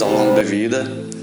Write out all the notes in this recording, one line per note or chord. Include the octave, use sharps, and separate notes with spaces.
C3 G3 B3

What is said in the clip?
ao longo da vida,